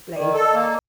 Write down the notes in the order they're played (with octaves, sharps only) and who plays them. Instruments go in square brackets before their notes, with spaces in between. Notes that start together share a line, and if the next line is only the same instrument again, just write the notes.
[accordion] D#3 [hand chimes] D5
[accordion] A4
[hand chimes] D#5
[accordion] A#3